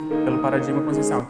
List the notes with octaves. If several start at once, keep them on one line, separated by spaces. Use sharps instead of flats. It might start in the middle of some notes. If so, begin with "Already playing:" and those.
Already playing: D#3 A#5
A#3 D#4
D#3 D#6
A#3 D#4
D#3
G#3 C#4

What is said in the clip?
pelo paradigma consciencial.